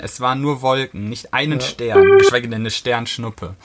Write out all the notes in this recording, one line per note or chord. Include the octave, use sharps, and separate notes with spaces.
G4